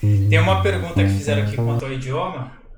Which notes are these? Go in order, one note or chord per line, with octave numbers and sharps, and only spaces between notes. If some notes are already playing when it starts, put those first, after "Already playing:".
G#2
G2
G#2
F#2
G2
G#2
A#2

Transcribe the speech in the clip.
Tem uma pergunta que fizeram aqui quanto ao idioma.